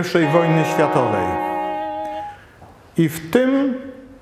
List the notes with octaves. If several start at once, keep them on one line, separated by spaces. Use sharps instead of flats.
F#3 D#4 G#5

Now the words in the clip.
I wojny światowej. I w tym